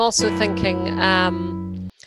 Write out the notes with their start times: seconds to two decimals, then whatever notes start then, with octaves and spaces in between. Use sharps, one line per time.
0.19 F#2 E4 B4